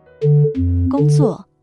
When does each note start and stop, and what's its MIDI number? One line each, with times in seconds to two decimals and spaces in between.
0.23 0.44 50
0.57 0.86 41
0.99 1.22 50